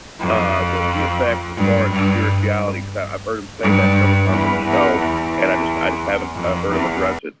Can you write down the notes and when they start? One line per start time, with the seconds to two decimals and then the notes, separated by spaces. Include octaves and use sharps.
0.20 F2
1.57 G2
1.91 G2
3.62 G2
4.29 E2
4.65 E2
4.99 E2
6.35 F2
6.70 E2